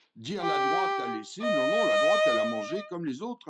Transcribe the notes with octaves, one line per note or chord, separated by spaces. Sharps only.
G4
D#5